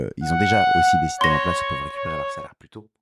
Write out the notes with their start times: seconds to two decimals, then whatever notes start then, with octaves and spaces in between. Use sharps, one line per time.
0.24 F#5
1.21 C#5 C6 A#6
1.95 C#5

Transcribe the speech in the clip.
ils ont déjà aussi des systèmes en place qui peuvent récupérer leur salaire plus tôt,